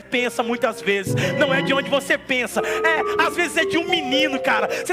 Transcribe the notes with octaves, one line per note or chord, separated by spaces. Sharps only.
A#4
A#2 C#3 B4
F#3 C#4 C5 B5
E3
A4
A4
G#4
D#4
G4
F#5
C5
F5
A#4